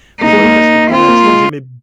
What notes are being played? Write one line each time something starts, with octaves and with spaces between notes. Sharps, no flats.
A#3 D#4
G#3
A#3
C4 F4
A#3
G#3